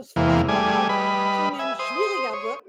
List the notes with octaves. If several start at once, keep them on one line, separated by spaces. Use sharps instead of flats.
E2 C3 E3 G#3 A#3 F5
G3 A3 G#4 D5 G#5
G3 B4 D#5 B5
E5 G#5
C5 D#6
C#5